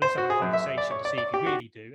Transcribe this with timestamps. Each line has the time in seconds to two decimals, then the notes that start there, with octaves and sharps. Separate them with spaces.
0.02 C5
0.18 F#4
0.30 G#4
0.42 F#2
0.53 E5
0.78 D5
0.91 C#5
1.05 D5
1.18 D5
1.34 G4
1.46 F#4